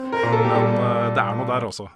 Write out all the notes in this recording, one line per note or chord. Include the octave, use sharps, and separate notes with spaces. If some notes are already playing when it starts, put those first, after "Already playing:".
Already playing: C4
A#4
A#2
A4
G4
G3 A4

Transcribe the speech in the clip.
men uh, det er noe der også.